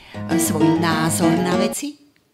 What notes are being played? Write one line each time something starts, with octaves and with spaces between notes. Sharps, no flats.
G#2
D#3 A#3 E4 A#4
G#2
D#3 A#3 E4 A#4
G#2
D#3 A#3 E4 A#4
G#2
D#3 A#3 E4 A#4
C#3
F#3 A#3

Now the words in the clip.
svoj názor na veci